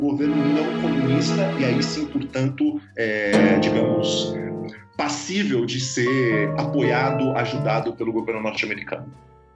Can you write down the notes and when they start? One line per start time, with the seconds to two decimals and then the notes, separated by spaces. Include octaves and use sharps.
0.15 E3 A#3 E4 G#4
3.32 G#2 C3 D#3 F3 A3 C4
6.06 C#5
6.31 D#3
6.84 A4
7.07 E5
7.55 D3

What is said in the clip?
governo não comunista e aí sim, portanto, é, digamos, passível de ser apoiado, ajudado pelo governo norte-americano.